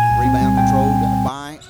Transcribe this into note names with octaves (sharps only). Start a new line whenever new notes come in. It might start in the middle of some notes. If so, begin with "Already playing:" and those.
Already playing: A#2 G#5
C2
C4
G3
A#2 G5